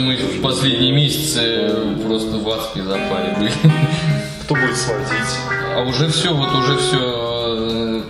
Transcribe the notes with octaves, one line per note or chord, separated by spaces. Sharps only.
F#1
A#2
D#2
G#2
A#1
A2
G#3 B3 G4
D3
D#4 E4 G4
G#3
C3 A#3 F#4
B3 B4
A#3 G4
F#4 C#6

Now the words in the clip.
мы в последние месяцы просто в аспе запаре были. Кто будет сводить? А уже все, вот уже все.